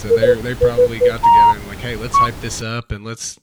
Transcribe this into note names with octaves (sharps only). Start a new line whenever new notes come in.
A#4
C#5
B4
B4
B4
B4
A#5
C#6